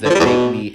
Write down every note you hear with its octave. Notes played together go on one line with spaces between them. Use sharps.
D3
F3
G3
E2
B2